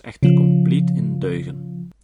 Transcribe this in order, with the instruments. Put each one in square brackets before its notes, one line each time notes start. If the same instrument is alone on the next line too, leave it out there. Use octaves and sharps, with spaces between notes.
[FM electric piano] C#3 F3